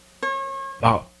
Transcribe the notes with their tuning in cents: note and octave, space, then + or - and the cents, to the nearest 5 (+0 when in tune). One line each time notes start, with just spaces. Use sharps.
C#5 -35